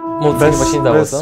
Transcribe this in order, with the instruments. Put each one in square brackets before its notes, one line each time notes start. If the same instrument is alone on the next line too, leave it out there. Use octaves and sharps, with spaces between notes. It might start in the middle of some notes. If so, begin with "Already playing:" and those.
Already playing: [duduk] E4